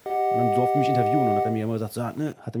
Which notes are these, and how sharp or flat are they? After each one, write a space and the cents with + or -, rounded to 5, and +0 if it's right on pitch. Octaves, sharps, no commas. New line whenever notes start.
G4 +0 D#5 +0 F#5 +0